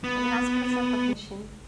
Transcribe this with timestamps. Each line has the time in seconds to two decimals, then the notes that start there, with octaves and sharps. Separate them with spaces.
0.04 B3